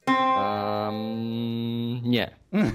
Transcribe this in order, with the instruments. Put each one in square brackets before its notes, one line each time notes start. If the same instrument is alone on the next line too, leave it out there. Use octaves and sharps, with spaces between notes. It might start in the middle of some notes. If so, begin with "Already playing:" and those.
[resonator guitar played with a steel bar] C4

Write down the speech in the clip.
Um, nie.